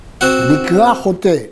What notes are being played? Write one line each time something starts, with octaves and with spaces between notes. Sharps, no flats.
C4 F#4 F#5